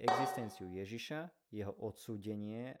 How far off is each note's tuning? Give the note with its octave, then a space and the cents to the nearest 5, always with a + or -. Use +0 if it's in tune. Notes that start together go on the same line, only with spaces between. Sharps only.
F#4 +40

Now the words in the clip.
existenciu Ježiša, jeho odsúdenie